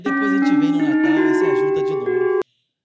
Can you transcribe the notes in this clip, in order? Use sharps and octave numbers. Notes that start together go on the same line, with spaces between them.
C#4
D4
D#4
D#4
E4
F#4
G4
G#4
F#4
G4
G#4